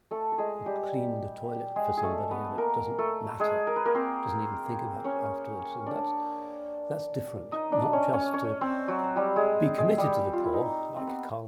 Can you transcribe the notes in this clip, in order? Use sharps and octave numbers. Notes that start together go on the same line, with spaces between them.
A3 A4
A4
G#3 G#4
G3 G4
G#3 G#4
G#4
A3 A4
B3 B4
A#3 A#4
A3 A4
G#3 G#4
A#4
B4
A#3 A#4
C4 C5
C#4 C#5
D4 D5
D#4 D#5
D4 D5
C#4 C#5
C#4 C#5
C#4 C#5
C4 C5
F#3 F#4
G3 G4
G#3 G#4
G#3 G#4
G3 G4
F4
E4
D#4
C4
B3